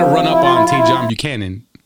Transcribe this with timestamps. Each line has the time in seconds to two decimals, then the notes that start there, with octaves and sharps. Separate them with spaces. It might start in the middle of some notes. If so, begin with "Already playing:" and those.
Already playing: F3 C4 G4
0.30 E4
0.41 F4
0.53 E4
0.64 F4
0.76 E4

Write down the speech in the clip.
to run up on Tajon Buchanan